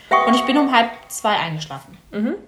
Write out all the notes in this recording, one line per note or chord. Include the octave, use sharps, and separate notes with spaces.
B4 E5 F#5 G5 C#6 D#6